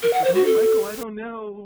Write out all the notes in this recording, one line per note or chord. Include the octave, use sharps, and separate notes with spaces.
A#4
F#5
C5
F#4
A4